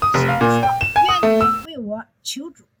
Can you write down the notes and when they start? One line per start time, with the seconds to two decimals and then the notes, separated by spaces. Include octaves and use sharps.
0.02 D#6
0.14 F1
0.29 F5
0.41 A#2
0.63 G5
0.81 E7
0.96 G#5
1.09 D#6
1.23 A3
1.41 E6